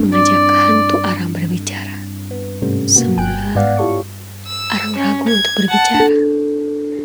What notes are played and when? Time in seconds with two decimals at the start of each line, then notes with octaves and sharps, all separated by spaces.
0.13 D5
2.31 B3
2.62 G#2 C3 G3 A3 B3 C#4
2.96 B2 A#3 B3 F#4
3.17 G1 G5 G#5 F#6 D7
3.55 G#2 B3 D5 F5 F#5
3.77 E4 F4 G4 A4 C#5 C#6
4.47 E6
4.97 C#4
5.28 G#6
5.69 F#5 A5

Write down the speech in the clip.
mengajak hantu Arang berbicara. Semula, Arang ragu untuk berbicara.